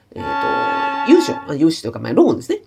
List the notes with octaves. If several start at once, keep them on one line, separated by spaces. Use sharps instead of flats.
C#4 A5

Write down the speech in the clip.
えっ、と、融資を、融資というか、まあ、ローンですね。